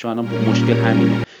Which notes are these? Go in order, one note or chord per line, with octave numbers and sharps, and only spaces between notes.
A#2 G3 C#4 A#4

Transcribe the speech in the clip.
چون الان مشکل همینه.